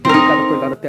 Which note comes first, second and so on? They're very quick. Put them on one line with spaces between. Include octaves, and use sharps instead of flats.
C4 A#4 D#4